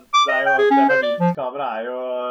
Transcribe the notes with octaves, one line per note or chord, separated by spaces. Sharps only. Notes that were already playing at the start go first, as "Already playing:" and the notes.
D6
D#5
G5
G#4
C#4
C5
D5
F3